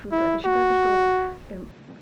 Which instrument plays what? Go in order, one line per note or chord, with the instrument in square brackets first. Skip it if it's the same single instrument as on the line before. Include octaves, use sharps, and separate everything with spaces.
[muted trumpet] E4
F#4